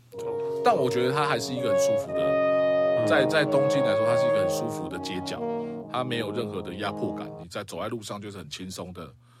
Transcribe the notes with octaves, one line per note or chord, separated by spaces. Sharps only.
F#2 C#3 A#4
F#2 C#3
C#5
F#2 C#3 D#5
G#2 D#3
C#5
G#2 D#3
F#2 D#3 C#4
A#3
G#2 D#3 G#3
G#2 D#3 G#3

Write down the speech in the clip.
哦、但我觉得它还是一个很舒服的，在在东京来说，它是一个很舒服的街角，它没有任何的压迫感。你在走在路上就是很轻松的，